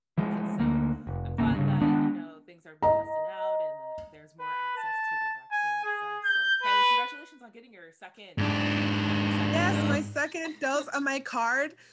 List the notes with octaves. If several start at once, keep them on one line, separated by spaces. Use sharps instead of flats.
E3 F3 G#3
D2 A#3
F1
D1 G#1 C#3 A#3
G2 C#3
D#3 G#3 B3 D4
D#5 A#5
B4
A5
G#5
G#4
G6
B4
G#2 D4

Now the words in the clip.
and so i'm glad that you know things have been tested out and that there's more access to the vaccine itself. So kylie congratulations on getting your second you know, your second Yes, dose. my second dose on my card.